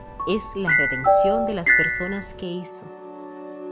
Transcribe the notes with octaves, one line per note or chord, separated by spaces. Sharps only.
C#6
F#6 B6 C7
D5 G5 E6
F#6 A6 B6 C7